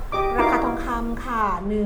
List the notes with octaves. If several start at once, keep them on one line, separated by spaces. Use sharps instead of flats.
G4 D#5 D6
D#4 E4 F#4 A#4 F5 D6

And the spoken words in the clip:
ราคาทองคำค่ะ